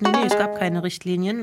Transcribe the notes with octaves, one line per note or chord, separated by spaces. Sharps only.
F#4
C#4
B3
G#3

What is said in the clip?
nee, nee, es gab keine Richtlinien